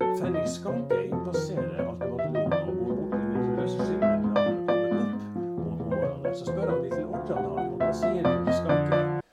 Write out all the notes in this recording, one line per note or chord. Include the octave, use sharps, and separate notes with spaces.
F#3 A4
F2
D#5
F2
C#3 C5
F#3 A#4
F2 A4
D#3 A#4
F2 C5
F2 C#5
C3 D5
E5
D#3
D#5
F2
D5
F#3
C#2
C#2
B2
F#3
C#2
G#2 E5
G#2
D5
F3
F3 D5
G#2
G#2
F3
E2
E2
C5
C#3 C#5
F3 C#5
E2 C5
A#4
F3 B4
D2 C5
D2 F5
C3 F#5
F3 F#5
D2 E5
F3 E5
F2 D5
F2 D#5
D3 D5
F3 D5